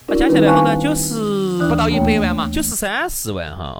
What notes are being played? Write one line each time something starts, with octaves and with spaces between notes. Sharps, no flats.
C#4 D4 E4 F#4 A#4 D5
D#3 G3 C4 D#4 B4
C5 F5 G#5 A5 C#6 F#6
D#2 E3 D4 D5 D#6 F#6
D2 A3 A#3 C#5 G5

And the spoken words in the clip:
那加下来好多？九十不到一百万嘛？九十三四万哈。